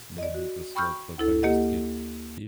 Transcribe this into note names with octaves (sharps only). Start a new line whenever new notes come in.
D5 D#5
F#4
G5 B5 C#6 E6 F6 G6
D2 E4 A4
A#3 G4 D#5 F#5